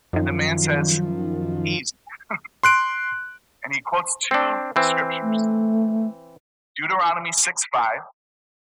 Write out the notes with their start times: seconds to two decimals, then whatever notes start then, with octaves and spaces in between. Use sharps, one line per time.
0.13 F#2 D#3 F3
2.63 C6 F#6 D7
4.31 C4 D4
4.76 E3 C4
5.23 A3